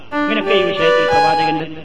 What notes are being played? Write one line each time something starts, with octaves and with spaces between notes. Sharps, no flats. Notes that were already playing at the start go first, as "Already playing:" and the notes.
D4
G4 D5
B4 D5
G#5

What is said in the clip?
ഇങ്ങനെയൊക്കെ ഈ വിഷയത്തിൽ പ്രവാചകന്റെ